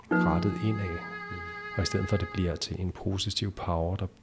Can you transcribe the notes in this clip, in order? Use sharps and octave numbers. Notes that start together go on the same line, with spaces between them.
F3 A#3 D#4 F4 G#4 B4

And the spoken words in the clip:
rettet indad. Mm. Og i stedet for at det bliver til en positiv power, der,